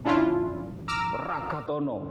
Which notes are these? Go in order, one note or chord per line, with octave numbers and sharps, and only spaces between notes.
C#4 D4 E4 F4
A#5 D6 E6 F6